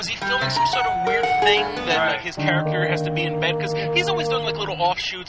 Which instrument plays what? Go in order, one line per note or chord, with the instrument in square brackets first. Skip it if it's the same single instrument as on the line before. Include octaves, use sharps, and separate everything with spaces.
[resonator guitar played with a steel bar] G3
C3
A#5
F#5
A#4
F#5
G#4
G2
B3
A2
[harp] D3 D#3
[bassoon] A#3